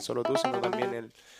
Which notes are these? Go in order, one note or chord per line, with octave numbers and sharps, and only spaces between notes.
E4
E4
C4
G3
F#3
A3
G3